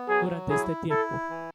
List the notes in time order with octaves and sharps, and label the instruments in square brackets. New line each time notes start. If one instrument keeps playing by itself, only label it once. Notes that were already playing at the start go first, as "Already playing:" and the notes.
Already playing: [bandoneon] B3
[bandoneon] F#3 [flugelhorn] G#4
[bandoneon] E4 [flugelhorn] G#4
[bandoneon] E4 [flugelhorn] A4
[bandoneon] E3